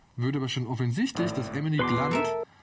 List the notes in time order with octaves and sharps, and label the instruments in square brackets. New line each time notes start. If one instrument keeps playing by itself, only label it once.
[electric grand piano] G#1 A2 D5
[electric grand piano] E2 B2 [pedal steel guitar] B4 C6 D6
[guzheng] A4 A#4 E5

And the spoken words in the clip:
wird aber schon offensichtlich, dass Emily Blunt